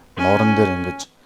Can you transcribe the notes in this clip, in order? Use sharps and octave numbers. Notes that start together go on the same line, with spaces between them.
C#4 G#5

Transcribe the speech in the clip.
нууран дээр ингэж